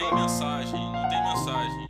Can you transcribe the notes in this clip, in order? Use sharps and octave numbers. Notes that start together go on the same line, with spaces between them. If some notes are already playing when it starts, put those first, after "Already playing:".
C#6
A#2 F3 C6
A#2 F3
F5
F#5
G#5
A#5
C3 D#3 C6
A#5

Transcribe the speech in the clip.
Tem mensagem, não tem mensagem.